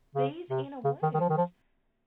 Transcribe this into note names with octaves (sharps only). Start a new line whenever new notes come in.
C#3
C3
C#3
D#3
D#3
F3
D#3
F3